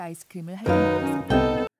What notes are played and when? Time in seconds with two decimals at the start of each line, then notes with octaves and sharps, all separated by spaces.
0.66 F#2 D#3 F#3 D#4 A#4 B4 F5
1.01 C#4
1.30 C2 C3 B3 D#4 A4 G5